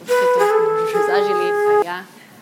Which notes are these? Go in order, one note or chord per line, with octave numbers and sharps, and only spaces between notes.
B4
G#4
A4
G#4